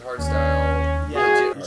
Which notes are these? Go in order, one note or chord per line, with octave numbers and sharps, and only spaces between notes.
D#2 C#4
F#4 G#4